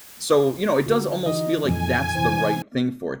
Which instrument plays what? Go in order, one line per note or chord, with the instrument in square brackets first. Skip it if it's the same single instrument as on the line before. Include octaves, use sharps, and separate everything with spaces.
[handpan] D3 F4 F#4
[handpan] E3 D#4 [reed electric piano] D#5
[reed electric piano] F2 A#2 [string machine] G#5
[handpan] C3 E3 C5